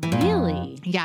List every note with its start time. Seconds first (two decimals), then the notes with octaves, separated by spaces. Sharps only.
0.03 E3
0.12 A#2
0.21 F2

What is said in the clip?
Really? Yeah,